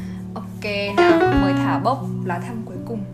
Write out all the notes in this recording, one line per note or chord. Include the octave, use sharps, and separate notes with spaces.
F4
E4
F#4
C#4